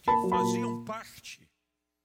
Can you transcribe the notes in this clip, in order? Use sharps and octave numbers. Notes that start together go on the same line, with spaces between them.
A#3 A5 B5
F#3
A5 B5
A#2